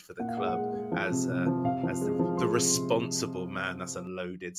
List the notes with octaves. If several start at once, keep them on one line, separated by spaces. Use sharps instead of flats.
A#2 F#5
F5
G#3 F#5
F#5
G#3
G#3
F3
C3
C3
F3
C3 F5
F3
G#3
F3
G#3 C6
C3
C3